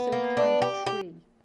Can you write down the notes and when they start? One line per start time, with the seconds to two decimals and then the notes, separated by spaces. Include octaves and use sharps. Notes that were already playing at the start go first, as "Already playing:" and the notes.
Already playing: B3
0.12 A#3
0.37 D4
0.62 G4
0.86 G4